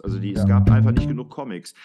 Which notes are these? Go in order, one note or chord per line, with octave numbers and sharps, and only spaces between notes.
A2
G2
A2
D3